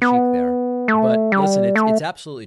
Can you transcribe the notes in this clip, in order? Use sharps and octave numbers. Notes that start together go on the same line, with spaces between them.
B3
A3
G3
A3